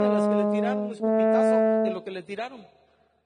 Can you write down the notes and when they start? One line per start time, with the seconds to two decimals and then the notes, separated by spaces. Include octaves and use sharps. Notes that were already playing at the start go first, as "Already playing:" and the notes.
Already playing: G#3
1.02 A3